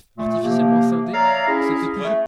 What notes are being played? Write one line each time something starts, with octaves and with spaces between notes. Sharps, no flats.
A#2 A3
C3 F3 A#3
C#5 D5 E5 F5 A#5
C#4 E4 G#4
A3